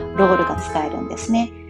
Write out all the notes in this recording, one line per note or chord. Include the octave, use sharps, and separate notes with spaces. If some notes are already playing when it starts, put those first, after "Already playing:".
Already playing: E4
C4
G#4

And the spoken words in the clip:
ロールが使えるんですね。